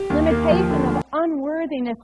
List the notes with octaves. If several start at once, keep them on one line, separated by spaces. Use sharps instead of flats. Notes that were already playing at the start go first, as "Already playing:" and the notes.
Already playing: G4
D#2
A#3
F3
D3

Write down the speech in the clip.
limitation, of unworthiness.